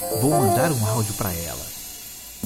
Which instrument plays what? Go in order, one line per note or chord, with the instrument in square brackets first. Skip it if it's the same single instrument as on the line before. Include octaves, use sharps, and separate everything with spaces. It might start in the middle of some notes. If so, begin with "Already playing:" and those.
Already playing: [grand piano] C5 F5 G5
A4 D5
[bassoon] F4 [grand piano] D5 G5
[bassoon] G4
F4
C4
A3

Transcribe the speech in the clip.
Vou mandar um áudio pra ela.